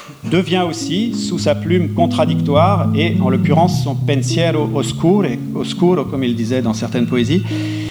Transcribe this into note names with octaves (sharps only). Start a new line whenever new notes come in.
A2
E4
C#4
G#3
G#2
G#2
B3
E3
G#2
A3
F#3
D#3
B2
B2
E4
A3
C#3
C#4
A3
F#3
A2
A2
A3
E3
A2
D#4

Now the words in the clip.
devient aussi, sous sa plume contradictoire, et en l'occurrence son pensiero oscuro comme il disait dans certaines poésies,